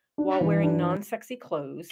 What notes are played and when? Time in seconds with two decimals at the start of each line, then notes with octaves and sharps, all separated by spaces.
0.18 D4
0.41 E3
0.64 D4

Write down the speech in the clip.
while wearing non-sexy clothes.